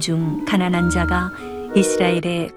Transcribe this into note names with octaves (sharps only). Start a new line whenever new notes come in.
D4 D#4
D#2 D#4 F6
B3 G#4
D#4 F#4 A#4 B4 D#5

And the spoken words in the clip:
중 가난한 자가 이스라엘의